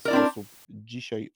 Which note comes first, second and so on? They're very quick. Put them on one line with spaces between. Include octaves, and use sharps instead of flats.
A#4 D5 E4 C4 D4